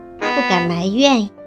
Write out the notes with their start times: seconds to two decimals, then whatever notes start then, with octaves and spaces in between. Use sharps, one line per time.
0.22 D#3 G#3 B3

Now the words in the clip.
不敢埋怨，